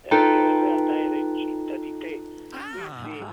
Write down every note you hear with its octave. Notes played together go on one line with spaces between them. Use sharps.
D#4 F4 A4 B4 G5